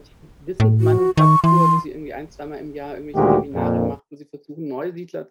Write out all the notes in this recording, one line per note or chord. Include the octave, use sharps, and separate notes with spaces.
A2
F#4
D#3 C#6
E3 C6
D2 A#2 D#3 G#3 F#4 G4
F2 A#2